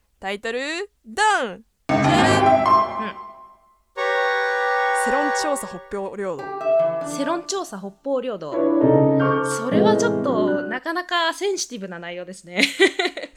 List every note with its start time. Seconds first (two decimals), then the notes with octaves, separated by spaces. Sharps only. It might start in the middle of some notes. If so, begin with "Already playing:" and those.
1.89 C#2
2.04 D#2
2.18 G#1
2.33 G5
2.46 E5
2.66 C6
3.97 G4 B4 C#5 A#5 C#6
6.39 G4
6.61 E5
6.79 E3
7.01 D4
8.52 D4 E4 F4 B4 C#5
8.81 C#2 C#3 D#4 A4 A#5
9.20 A4 C5 C#6 D6 F6 G6
9.71 A2 C3 E3 G#3 A3 B3
10.27 F#3 D4
10.47 F#6